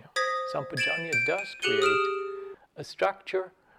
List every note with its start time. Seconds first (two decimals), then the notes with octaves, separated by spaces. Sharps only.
0.16 C5 D#6 G#6 A#6 B6
0.77 G#6 A6 D7 E7 F#7
1.13 G6 D7
1.38 D#7
1.62 G4 G#4 F#6 C#7 D#7 G7
1.82 D#6 F6 D7 E7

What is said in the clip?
Sampajañña does create a structure